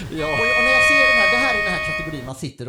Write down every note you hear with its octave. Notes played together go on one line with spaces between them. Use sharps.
D#5 C#6